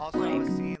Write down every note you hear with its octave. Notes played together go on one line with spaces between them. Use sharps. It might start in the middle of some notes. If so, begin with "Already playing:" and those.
B3 D#4 F#4
C#4
F#3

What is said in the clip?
Also, I was seeing